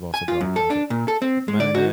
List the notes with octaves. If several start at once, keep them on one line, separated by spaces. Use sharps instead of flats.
G#5
F4
F#2
A4
D4
A#2
A4
C4
G#3
D5
F#4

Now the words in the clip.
var så bra kanske. Men, Men, nu,